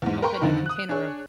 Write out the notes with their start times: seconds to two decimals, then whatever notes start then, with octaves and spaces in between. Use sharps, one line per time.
0.02 E2 G#2
0.22 A#4 B4 G5 A#5 C6 C#6
0.41 F2 D3 D#3 D#4
0.66 D#6 F#6
0.89 D4 G#4 C#5